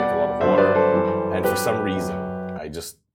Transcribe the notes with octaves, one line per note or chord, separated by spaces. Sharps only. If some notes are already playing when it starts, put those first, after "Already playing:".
Already playing: B2 G3 D5 F#5
G2 D3 F#3 C5 E5
B4 D5
A4 C5
F#2 E3 G3
G2 F#3 G4 B4
F#2 F#3